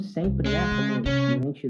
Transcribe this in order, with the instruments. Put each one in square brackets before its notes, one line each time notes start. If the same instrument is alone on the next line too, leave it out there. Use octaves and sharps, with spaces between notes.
[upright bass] C2
[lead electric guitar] G#3
[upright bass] C#3
[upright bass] C3 [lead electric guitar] C#4